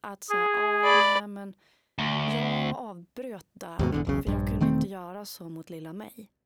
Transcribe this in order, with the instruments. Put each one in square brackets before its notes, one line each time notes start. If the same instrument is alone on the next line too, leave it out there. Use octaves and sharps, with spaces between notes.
[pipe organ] G#4
[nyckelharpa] D5 B5
[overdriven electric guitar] D2
[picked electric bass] D#2 G#2 B2
E1 E2 D3
E1 B1 C#3
A#1 G2
E1 D#3 A3 C4